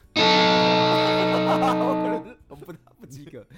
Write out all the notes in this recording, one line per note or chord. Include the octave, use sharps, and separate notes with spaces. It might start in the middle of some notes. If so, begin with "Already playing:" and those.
D#4 A4